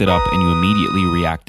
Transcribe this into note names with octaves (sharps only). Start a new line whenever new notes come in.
B4 A#5 D#6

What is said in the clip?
it up and you immediately react